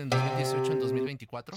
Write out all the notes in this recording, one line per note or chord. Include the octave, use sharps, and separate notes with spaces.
C3